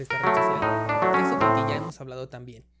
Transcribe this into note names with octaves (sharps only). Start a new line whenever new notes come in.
A#4
F#3 A3
E4
A2 D#4
D4
F#3 A3
C#4
A2 C4